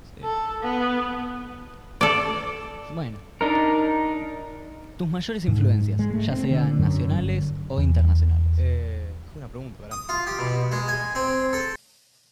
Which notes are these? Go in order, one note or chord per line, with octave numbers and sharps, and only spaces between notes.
A4
B3
A4 D5
D4 D#4 A#4
G#2
G#3
A3
C4
D3
F#2
G1
E2
D#6
F4
G4
B2
G#3
G#5
C4
A4